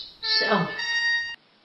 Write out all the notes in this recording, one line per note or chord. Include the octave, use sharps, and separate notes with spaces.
A4
A#5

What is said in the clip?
self.